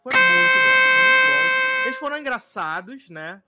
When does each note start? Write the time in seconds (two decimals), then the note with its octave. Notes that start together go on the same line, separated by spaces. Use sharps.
0.11 C5 C#7